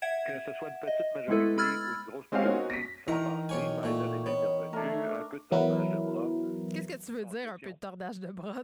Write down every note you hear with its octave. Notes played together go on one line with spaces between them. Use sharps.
E5 F#5 G#6 D7 E7
D#5
G#3 A3 B3 E4 A4 B4
B5 E6 F6 G#6 A6
G#3 C4 C#4 G4 C#5 F5
A#3 C4 C#4 D#4 F#4 C#5
A#6 B6
D#3 E3 A#4 A#5
B1 C#5 G#5
A#2 A3 C#6
B3 C#5
A3 D4 A#4
E3 F#3 B3 E4 A#4 B4